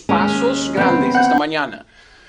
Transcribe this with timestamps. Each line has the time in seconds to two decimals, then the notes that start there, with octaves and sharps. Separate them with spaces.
0.09 D#2 G#3 C#4
0.77 B3 C4
1.14 F#5 G6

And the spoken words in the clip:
pasos grandes esta mañana.